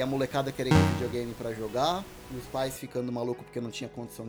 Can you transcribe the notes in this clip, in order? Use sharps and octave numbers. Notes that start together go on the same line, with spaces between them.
F#2 D#3